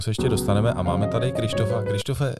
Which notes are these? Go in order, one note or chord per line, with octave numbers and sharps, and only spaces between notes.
C#2 B2 F#3
F2 C#3 F#3 F5
D#5
C#5
D#5
G#2 F#3 C#5
B4
B4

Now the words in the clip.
se ještě dostaneme a máme tady Krištofa. Krištofe,